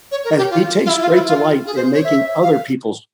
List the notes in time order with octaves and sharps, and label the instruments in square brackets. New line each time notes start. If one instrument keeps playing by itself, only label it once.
[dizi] C#5
A#4
G4
F4
F4
E4
F4
E4
F4
G#4
C5
C#5
E5
F5